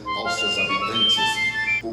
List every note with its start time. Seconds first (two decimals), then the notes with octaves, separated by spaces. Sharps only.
0.06 C6
0.25 F5
0.38 F7
0.57 D#7
0.68 C#6
0.81 E6
0.94 G7
1.17 A5
1.36 C7
1.54 A6
1.66 D7